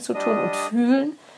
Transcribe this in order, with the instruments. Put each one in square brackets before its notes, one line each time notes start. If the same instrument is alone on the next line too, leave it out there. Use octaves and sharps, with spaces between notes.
[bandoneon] G3 D4 D#5 D#6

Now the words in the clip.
zu tun und Fühlen